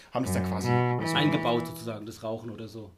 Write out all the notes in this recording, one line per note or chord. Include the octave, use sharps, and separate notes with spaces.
F#2
B2
E3